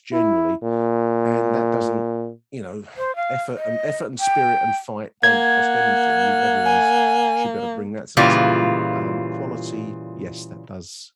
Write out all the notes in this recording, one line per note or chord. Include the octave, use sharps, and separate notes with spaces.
E4
A#2
C5
F5
D#5
G5
A#3 F#5 G#6
G#5
A#2 C#3 E3 G3 F4